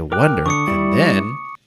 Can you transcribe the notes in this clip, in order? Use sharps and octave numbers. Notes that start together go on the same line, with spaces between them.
A#4 G5 D6 F#6
D3 C#6 D#6 C#7
G3 E4 D5